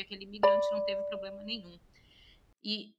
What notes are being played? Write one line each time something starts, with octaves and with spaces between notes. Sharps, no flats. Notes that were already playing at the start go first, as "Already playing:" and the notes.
D5 B5